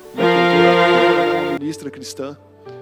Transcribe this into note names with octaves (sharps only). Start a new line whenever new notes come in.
F3 A#4 F5